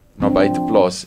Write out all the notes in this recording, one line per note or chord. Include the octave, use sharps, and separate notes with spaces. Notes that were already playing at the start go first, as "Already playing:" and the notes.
F3 C4 D4